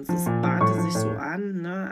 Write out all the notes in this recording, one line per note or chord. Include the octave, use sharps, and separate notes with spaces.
F3
A#2
F3
A2 C#6
F3
A2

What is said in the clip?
Es bahnte sich so an, ne?